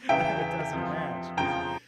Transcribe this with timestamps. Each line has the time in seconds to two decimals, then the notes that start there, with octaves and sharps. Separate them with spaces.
0.09 E2 C#3 E3 E5 G5
0.73 F2 C3 F3
1.37 F2 C#3 F3 G5 A#5